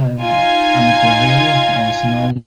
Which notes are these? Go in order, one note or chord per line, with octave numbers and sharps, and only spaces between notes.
D#4 F4 G#5 G#6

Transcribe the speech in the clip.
a, mi correo o si no